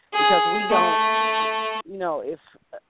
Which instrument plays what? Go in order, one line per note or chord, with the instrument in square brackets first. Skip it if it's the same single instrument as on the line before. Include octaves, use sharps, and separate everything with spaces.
[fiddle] G#4
A3